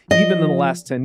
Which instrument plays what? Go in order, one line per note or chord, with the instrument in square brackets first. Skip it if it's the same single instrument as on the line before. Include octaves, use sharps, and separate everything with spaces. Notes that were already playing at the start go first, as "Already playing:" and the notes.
[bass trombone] F3 [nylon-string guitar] D#5